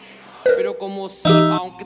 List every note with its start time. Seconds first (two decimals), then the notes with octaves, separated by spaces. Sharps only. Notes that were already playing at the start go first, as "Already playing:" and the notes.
0.46 A#4 B4
1.25 E3 D#4 G4 E5